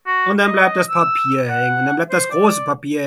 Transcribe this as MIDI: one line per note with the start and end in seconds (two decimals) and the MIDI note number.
0.06 0.30 66
0.42 0.83 75
0.89 1.38 88
1.50 1.97 78
2.10 2.28 72
2.31 2.70 74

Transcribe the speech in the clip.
Und dann bleibt das Papier hängen. Und dann bleibt das große Papier